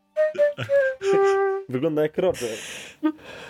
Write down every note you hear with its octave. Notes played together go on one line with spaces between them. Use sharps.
D#5
D5
C#5
C5
G4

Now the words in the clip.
wygląda jak Roger.